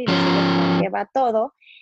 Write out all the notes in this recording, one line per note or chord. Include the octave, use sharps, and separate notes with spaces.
F3 C#4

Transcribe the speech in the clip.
y decirle como en qué va todo.